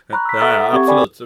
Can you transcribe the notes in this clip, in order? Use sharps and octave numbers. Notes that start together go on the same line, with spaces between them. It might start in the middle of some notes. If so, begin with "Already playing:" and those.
A#5 B5 C#6 F#6
E6 B6
A4 E5 A#5 D#6 A6
F#5
C4 G4 C#6 G#6
A4 D5 G5 G#5 B5 D6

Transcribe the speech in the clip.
ja, ja, absolut.